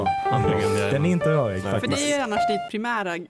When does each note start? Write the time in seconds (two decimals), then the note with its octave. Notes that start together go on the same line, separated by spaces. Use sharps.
0.06 G5
0.25 G4
0.44 A4
0.64 A4
1.21 D5
2.37 F5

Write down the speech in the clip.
ihop. Handlingen, Den är inte rörig. För det är ju annars ditt primära